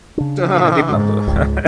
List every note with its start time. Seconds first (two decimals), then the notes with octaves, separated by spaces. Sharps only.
0.18 C#3 D4
0.90 G#2
1.27 C#2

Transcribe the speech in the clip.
είναι δίπλα αυτό.